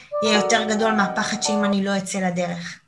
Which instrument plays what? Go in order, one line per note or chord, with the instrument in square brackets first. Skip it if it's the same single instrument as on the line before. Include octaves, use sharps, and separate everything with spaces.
[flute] D5
[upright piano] A#4
F#4 A4
D5 F#5
G5
F#5
D#5 G5
[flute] D5 [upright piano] F#5 A5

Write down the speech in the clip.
יהיה יותר גדול מהפחד שאם אני לא אצא לדרך?